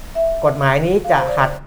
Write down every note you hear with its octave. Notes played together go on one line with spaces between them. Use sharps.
E5
F5
C5
D5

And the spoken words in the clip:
กฎหมายนี้จะหัด